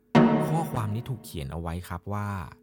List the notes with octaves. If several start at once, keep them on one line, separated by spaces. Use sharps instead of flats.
D#3 F#3 A3 A#3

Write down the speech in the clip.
ข้อความนี้ถูกเขียนเอาไว้ครับว่า